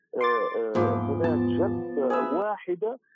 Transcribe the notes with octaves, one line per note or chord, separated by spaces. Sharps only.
C6 D6 A6
E2 G#2 F3 A#3 C6 D6
B3 A5
G#4 B4 E5